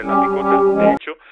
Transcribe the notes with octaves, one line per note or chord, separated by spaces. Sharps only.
G3 C#4 G4
G3 C#4 G4
F3 G#3 C#4